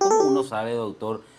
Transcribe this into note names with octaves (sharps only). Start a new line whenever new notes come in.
G4
A4
G4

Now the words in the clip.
¿Cómo uno sabe, doctor,